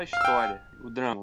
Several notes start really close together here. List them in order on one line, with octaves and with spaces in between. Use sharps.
F5 F6 E6 G5